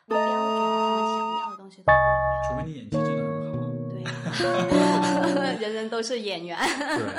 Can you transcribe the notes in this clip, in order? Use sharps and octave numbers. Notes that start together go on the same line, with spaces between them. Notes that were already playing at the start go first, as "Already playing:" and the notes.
A3 A4 D#5 A#5 D#6
C2 D#5 G#5 C#6 A6
D#3 A#3 C#5
B2
F4 C#5
F#3 D4 E4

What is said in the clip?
标准、他们想要的东西都不一样。除非你演技真的很好，对，人人都是演员。